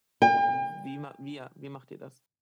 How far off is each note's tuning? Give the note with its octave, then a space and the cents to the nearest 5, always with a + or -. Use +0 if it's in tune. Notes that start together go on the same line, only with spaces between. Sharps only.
G5 +40